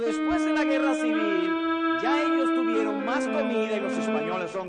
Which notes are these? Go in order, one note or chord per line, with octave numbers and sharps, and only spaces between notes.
D#4
E4
C#4
C4
A3
A3
C4
A3
A3
A3